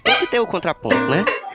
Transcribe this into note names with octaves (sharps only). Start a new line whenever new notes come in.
B4 D#5
A#2 C4 D4 A#4 D5